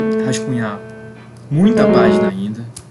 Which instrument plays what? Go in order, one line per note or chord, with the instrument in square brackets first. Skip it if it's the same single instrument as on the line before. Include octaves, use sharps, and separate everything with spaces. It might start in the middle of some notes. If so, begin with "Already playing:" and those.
Already playing: [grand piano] A3
A3
G#3
F#3
G#3